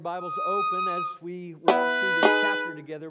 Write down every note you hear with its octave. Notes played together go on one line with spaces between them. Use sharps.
D#6
B3 E4 B4
D#4 G#4